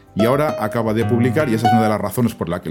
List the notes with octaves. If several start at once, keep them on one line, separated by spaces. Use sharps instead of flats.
E5
D#5
G#2
D#3
F#5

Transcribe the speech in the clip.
Y ahora acaba de publicar, y esa es una de las razones por la que